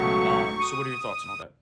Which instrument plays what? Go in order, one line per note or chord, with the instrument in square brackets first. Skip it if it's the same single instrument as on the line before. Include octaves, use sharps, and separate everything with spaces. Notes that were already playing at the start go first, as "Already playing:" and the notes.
Already playing: [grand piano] C#2 B2 F#3 A3 [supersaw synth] C#6
[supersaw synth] D#6